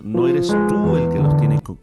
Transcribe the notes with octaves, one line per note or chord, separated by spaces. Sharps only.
F3
G#3
E2
D3